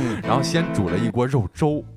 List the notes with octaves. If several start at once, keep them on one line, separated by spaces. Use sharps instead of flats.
E3 A3 C4 E4
E3 A3 C4 E4
E3 A3 C4 E4